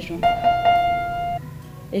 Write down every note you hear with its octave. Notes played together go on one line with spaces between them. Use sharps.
F5
F5
F5